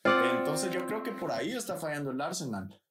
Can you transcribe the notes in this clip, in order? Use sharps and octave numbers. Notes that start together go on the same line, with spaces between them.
C4 F4 D5 F#5